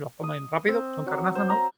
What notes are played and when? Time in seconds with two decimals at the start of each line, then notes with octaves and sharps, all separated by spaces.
0.23 D#6
0.68 C4
1.06 F#3
1.35 C5
1.50 A#5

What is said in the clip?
los comen rápido, son carnaza, ¿no?